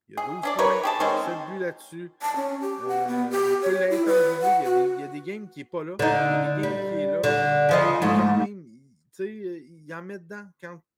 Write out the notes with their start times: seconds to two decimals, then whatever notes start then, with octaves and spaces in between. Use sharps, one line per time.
0.17 G#4
0.43 C#4 D4 D5
0.59 A#4 B4 C#5
0.83 G4 G#4 A5
1.00 D#3 G#3 C4 C#4
2.22 A5
2.36 C#4
2.61 G4
2.88 F#5
3.07 B3
3.31 G4
3.62 C#5
3.90 E4
4.06 B4
4.42 F#5
4.65 F#4
5.99 D3 D#4
6.63 G3
7.24 D3
7.69 C#3 F3 D#5
8.02 G#2 A3